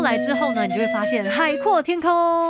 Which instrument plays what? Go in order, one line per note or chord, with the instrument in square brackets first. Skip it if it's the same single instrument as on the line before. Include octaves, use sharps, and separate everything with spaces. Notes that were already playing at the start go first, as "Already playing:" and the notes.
Already playing: [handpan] B3
[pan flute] D#5
E5
F5
F5
E5
D#5
D5
C#5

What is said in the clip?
来之后呢，你就会发现海阔天空。